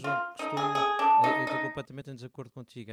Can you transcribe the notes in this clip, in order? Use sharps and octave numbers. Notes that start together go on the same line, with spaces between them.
F4
D#4
G#4
G#4
D4
D#4
D#4